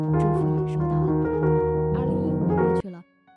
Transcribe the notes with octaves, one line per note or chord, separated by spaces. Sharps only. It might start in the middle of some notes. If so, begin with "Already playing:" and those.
Already playing: D#3
D#2
F4 G#4
D#2
F#4
D#3
D#3 F#4
D#2 F4
D#2
F#4
D#3
D#3 A#4
G#4
D#2 F#4 A#4
D#2
D#3
F#1
F#1
D#3
F2
G#4
F#4 A#4